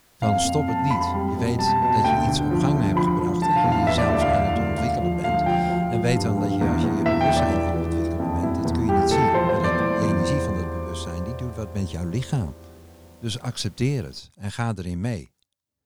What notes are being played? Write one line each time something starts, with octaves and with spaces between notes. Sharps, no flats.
F2 F5
F2
F2 A5
F2 B5
G3
B2
G3 A5
B2 A5
D2 G5
D3
F3
D3
F3 B5
F3
D3 A5
F5
E2
F5
E3 E5
D5
D2 E5
F5
E3
D2
D2 F5
F3
D2 F5
F3 G5
F3 F5
F3
G2
G2
E2
E2
E2 E5
G5
E2
D5
E3
E3
E3
F2
E2 E4
E2
G3 G4
E2 A4
F3 C5
C5
E2
D5
E2
E2